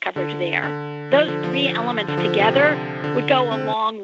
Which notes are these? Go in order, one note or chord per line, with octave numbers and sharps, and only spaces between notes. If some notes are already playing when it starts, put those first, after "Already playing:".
D3
D3
F3
D3
F3
D3
F3
D3
C3
D3
D3
C4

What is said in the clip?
coverage there. Those three elements together would go a long